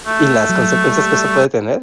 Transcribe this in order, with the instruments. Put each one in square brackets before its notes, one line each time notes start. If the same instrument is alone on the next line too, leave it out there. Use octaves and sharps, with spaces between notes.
[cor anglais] A3
[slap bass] F#3
G3